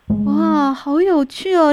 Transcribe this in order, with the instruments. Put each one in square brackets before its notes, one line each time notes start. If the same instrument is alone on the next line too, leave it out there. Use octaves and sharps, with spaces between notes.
[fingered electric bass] G#3